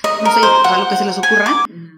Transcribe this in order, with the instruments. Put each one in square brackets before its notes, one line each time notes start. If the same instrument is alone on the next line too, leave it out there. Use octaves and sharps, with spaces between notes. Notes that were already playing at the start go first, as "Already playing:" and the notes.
[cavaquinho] D#5
A#4
C5
F#5
G#5
D6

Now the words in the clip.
no sé, o sea, lo que se les ocurra,